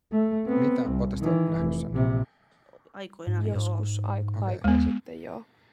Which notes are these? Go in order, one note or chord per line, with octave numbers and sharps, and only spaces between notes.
A3
B3 C4
C2
D#3 E3
F1
A#1 C3
G#2
G#2
D#2 G#3 B3